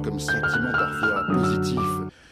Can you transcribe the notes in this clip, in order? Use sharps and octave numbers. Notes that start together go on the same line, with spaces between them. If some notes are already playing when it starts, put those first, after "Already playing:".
Already playing: D2 D3
G6
F6
F#6
F6
E6
F6
E6
F#2 D3 F#3 D#6
E6
D6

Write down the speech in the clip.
comme sentiment parfois positif.